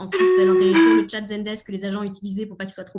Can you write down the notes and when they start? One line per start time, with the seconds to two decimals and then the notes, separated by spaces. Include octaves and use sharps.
0.13 G4
0.18 F#4
0.73 E4